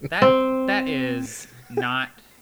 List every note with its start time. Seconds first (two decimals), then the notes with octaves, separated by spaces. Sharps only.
0.22 C4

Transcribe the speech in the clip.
That that is not